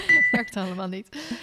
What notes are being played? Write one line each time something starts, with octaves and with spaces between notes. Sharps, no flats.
B6